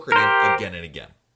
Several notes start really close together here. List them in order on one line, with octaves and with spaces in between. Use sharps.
A#4 C5 G4